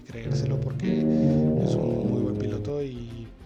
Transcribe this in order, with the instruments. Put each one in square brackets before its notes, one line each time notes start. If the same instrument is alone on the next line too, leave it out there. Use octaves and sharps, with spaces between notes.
[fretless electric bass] D#1 A#2 C#3 [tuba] A1
[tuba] D#2 [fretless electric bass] F#3
[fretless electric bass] F#2 D3 D4
[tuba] D#1 [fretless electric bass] B2 F#3 G3
[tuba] G#2